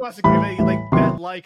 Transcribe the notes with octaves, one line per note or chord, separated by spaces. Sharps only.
A2 E3 G3 B5
A2 E3 G3
C3 D#3 F#3 B3 E4 C6